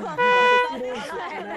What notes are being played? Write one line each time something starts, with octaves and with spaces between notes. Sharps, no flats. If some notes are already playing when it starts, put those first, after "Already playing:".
B4